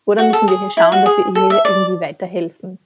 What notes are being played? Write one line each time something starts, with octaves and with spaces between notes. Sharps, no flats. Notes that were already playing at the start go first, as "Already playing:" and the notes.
F#4
A4
G#4
E4
F#4
G#4
A4
E5
D5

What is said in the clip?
Oder müssen wir hier schauen, dass wir ihr irgendwie weiterhelfen?